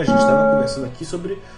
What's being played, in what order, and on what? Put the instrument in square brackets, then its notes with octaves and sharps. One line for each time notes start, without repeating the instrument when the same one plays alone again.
[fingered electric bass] A3 [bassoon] C#4